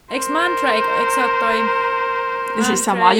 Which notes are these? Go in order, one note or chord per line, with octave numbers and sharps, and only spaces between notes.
A#4 C5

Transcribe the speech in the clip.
Eikö Mandrake, eikö se ole toi... Ja siis sama Mandrake.